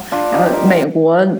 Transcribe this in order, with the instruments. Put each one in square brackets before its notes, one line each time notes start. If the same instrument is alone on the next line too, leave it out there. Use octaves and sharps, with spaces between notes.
[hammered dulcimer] D4 F4
D#4 G4
G4 A#4